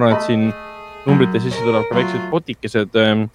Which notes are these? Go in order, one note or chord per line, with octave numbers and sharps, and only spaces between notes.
A3 D#5 B5
G#4
F#2
C#4 A#4
F#3 A3 F4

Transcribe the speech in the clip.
arvan, et siin numbrite sisse tuleb ka väiksed potikesed,